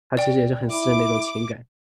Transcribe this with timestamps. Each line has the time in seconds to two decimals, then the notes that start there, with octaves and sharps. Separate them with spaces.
0.17 D5 G5
0.70 E4 D6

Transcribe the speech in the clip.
他其实也是很私人的一种情感，